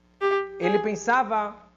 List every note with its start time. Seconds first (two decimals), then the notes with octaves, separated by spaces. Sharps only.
0.21 G4
0.62 G#4